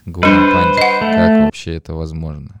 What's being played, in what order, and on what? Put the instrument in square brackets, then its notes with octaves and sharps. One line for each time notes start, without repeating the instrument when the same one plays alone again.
[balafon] G3 D4 [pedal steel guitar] B4 C5
[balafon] D#5 F#5
[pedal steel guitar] A3